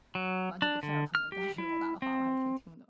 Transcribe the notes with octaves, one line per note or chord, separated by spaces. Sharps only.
F#3
D4
D3
F6
G4
E4
C4